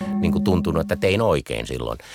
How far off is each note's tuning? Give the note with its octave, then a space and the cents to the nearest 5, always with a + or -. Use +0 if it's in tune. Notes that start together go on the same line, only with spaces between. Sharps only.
G#3 -40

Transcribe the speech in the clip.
niin kuin tuntunut, että tein oikein silloin.